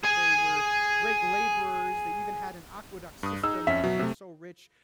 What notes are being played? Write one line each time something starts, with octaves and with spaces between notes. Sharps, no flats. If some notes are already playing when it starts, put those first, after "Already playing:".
G#4 G#5
G2 D#6
D#4 G#4 A#5 E6
F2 C#4 E5
B2 F#3
C3 A3